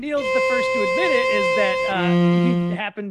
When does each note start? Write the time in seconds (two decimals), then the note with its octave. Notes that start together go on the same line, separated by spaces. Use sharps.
0.20 C5
1.95 F3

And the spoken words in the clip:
Neil's the first to admit it is that uh, he happened